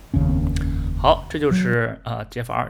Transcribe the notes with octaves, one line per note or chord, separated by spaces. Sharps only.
F1 D#2 C#3 C#4
C4
C#4
F#3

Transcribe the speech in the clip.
好，这就是呃解法二。